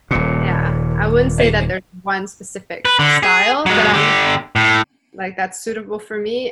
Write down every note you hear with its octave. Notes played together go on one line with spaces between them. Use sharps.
D#1 A#2
B4
D3
G#4
F#3 G#3
D3 G4
A2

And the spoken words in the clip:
yeah i wouldn't say that there's one specific style that i'm like that's suitable for me.